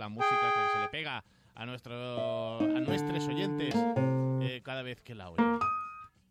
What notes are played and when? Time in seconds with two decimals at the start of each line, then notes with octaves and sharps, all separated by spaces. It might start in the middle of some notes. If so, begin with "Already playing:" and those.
0.20 G#4 G5
2.17 E5
2.60 D#4
2.88 D3
3.74 A#3
3.96 C3
5.38 A#3
5.61 D#6